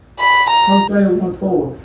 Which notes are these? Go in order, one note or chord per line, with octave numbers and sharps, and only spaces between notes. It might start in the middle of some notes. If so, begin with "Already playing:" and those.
B5
A#5